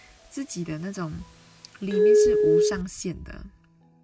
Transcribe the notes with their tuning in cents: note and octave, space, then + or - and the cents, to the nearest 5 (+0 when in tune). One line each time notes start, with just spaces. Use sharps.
G#4 +25